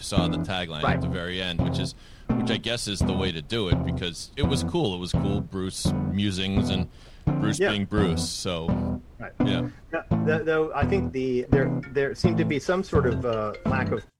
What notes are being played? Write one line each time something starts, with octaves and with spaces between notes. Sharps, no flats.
F2 E3 B3 D4
E2 C3 F3
F2 C3 E3
B2 A3 C4
E2 B2 G3 B3
E2 C3 F3
F2 E3 B3
E2 C3 E3 A3
F2 D3 G3 B3
E2 B2 B3
D3 F3 C4
F2 E3 B3
E2 B2 G3
B2 B3 D4
A2 E3 A3
E2 B2 B3
C3 E3 B3 D4
A2 E3 A3
F2 C3 F3
G2 E3 A3